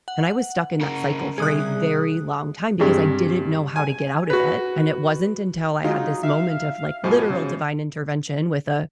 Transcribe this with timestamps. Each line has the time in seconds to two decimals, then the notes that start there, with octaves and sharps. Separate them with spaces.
0.08 F#5
0.81 C#3 A#4
1.38 C2 G#4 D#6 F#6
2.79 G2 C3 G3 G#3
3.76 G#5
4.30 F#4 B4
5.84 F#3 G#3 D#4 F4
6.23 E5 F5
7.04 G#2 B2 F3 G#5
7.30 C#3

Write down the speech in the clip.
And I was stuck in that cycle for a very long time because I didn't know how to get out of it. And it wasn't until I had this moment of like literal divine intervention with a